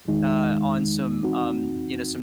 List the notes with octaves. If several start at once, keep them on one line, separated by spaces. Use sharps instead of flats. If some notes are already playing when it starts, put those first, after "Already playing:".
E2 D#3 G#3 D#4
E3 C4 D#4 F#4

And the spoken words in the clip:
uh, on some um, you know some